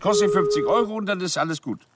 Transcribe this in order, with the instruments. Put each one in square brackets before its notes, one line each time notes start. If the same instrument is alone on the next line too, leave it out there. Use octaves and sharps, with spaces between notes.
[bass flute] G#4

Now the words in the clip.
Kostet 50 Euro und dann ist alles gut.